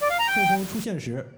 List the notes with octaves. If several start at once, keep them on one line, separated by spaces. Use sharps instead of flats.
D5
F5
A#5
G5